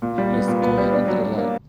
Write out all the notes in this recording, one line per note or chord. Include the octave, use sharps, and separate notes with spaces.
A#2
G3
B3
A#2
B3
G3
D4
F#3
D4
A#3